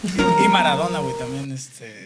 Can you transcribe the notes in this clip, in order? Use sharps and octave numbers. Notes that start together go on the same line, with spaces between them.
F#3 A#4 A#5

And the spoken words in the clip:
Y Maradona, güey, también, este.